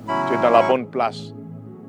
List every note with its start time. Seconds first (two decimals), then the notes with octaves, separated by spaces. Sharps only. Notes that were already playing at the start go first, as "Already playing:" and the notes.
0.08 F#3 C#4 E4 B5
0.53 B5
0.61 C#6